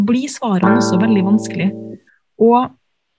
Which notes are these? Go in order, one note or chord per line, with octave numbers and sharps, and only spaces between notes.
A2 G3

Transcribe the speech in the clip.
blir svarene også veldig vanskelig. Og